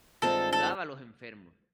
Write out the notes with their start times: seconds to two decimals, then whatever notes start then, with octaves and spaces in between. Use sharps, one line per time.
0.22 G2 D#3 G#3 C4 F4 A4
0.53 A4